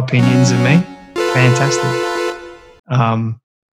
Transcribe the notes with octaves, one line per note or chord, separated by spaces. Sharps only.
F#3 C#4
F4 A4 B4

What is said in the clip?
opinions of me. Fantastic. Um,